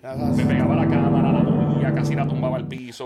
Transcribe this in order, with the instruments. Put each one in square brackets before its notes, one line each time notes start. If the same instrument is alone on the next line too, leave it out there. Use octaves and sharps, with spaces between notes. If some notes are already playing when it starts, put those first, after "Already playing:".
[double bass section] F1 A#1 E2 G#2 D3